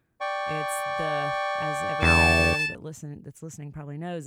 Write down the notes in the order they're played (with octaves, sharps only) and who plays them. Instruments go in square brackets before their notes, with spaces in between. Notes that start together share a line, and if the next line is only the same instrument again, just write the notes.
[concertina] D5 G5 C#6
[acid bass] E2 [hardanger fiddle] A5